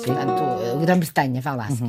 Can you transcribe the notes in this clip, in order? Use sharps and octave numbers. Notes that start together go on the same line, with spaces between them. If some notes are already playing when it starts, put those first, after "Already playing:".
Already playing: A#3
F#4
F#3
F#4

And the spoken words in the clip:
portanto, Grã-Bretanha, vá lá, se uhum.